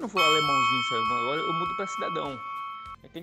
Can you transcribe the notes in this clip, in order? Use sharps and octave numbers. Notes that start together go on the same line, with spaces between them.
C#6 E6 C#7 G7